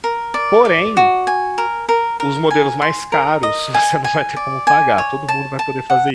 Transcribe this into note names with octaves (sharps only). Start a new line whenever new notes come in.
A#4
D5
D5
F#4
G#5
A#4
A#4
A#4
G#5
C6
A#4
D#5
G#5
G#5
D5
G#5
C#5
A5
A5
F#5